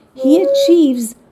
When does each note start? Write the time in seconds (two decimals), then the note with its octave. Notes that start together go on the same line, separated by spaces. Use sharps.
0.15 C4
0.40 C#5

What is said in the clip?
he achieves